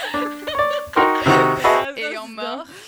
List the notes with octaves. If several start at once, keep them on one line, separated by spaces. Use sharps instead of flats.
D4
C#5 D5
D#4 F#4 A#4 G5 C6
C3 D#3 C4 D#4 F#4
F#4 G#4 B4 D#5 E5 A5